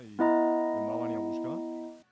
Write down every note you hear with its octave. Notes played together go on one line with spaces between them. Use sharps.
B3 E4 D#5 A#5